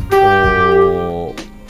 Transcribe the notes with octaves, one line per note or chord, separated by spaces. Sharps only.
G4